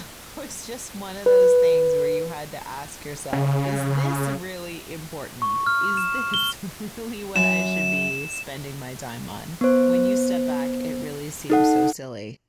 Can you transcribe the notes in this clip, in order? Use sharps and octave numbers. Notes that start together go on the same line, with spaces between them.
B4
C#3
C#6
F6
E7
G7
F#2 E7
B3 C5
D#4 A4 F#5